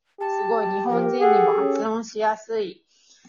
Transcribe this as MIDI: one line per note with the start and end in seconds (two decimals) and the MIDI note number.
0.21 1.83 67
0.21 0.84 81
0.90 1.09 53
0.90 1.17 70
1.21 1.76 68
1.21 1.95 69
1.21 1.48 78
1.58 1.82 61